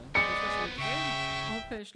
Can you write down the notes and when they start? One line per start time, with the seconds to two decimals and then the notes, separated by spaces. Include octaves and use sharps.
0.15 G#3 B3 C4 G#4 D5 C#7
0.78 C#3 E5 G5 C#6